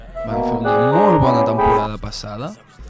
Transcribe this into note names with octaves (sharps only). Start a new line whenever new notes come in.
E5
B2 A#3
C4 G#4 D5 F#6
D4 G#4 C5 A#5
B3 C#4 E4 G4
A3 C4 G#4 G5 B5